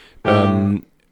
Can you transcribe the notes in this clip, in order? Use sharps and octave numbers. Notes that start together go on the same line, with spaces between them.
A2 G4